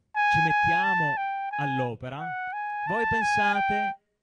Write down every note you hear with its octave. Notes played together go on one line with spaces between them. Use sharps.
G#5
G#5
A5
G5
G#5
F#5
G#5
A5
G#5
G5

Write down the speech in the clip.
ci mettiamo all'opera, voi pensate